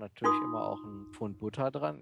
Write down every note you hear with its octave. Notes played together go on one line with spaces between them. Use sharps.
D#4 F4 C6 D#6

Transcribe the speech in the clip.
natürlich immer auch ein Pfund Butter dran.